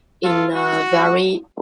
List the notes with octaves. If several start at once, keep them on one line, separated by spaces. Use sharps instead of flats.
F4 A4
F#4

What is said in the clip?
in a very